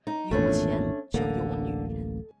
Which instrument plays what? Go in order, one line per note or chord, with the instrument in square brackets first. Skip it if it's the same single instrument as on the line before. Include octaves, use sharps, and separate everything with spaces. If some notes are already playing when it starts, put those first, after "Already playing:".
[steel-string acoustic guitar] D#4
[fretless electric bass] G#1 E2 A#2 [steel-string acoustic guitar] A3 C#4 D4
[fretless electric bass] D1 A1 A#3 [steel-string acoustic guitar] D3